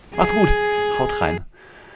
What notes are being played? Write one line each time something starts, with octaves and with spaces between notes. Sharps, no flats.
G#4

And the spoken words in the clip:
Macht's gut, haut rein